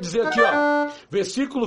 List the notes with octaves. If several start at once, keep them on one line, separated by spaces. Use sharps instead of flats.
D#4
F#5
D5
G5
D4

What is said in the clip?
dizer aqui, ó. Versículo